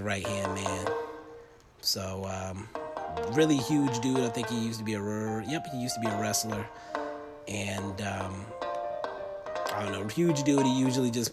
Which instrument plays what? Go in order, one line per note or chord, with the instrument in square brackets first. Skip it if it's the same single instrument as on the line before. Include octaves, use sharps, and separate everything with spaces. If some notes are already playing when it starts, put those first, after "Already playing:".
[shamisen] F3 [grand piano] D5
[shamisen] D3
[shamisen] D3 [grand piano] C5
[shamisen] D#3
[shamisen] D#3 [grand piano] D#5
[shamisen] G3 [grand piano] G5
[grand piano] F5
[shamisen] A#3 [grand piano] F5
[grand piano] G5
[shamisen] C4
[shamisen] A#3 [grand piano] A5
[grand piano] G5
A5
[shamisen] A#3
A#3
A3
[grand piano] G5
F5
D#5
F5
[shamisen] A3
[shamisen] G3 [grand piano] F5
[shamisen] D#3
[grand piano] D#5
[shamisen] D3 [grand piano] D5
[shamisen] D#3
F3
[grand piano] C5
[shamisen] F3 [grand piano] D5
[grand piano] D5
D#5
[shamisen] G3
[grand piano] D5
[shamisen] G3 [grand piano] D#5
[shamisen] F3
G3
A3
[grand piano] D5
[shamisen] D4 [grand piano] C5
[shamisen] D#4
D4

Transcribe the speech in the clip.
right hand man. So, um, really huge dude. I think he used to be a yep, he used to be a wrestler, and um, I don't know, huge dude. He usually just